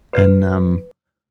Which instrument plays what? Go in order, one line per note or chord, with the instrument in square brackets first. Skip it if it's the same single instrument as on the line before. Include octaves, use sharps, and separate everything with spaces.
[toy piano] B4